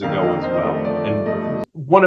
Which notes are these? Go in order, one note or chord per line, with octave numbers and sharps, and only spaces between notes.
F2 D#3 A#3 D4 F5
D#5
C5
D#5
D3 F3 A3 D4 D5
D5
D5
G2 F3 A3 D#5